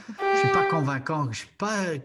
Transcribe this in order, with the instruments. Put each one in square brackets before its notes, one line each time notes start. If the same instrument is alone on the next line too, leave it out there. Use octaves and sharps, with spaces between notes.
[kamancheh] G4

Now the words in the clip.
Je suis pas convaincant. Je suis pas